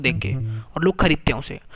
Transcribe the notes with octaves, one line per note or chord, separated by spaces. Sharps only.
E3
G#2
G2
C3
A2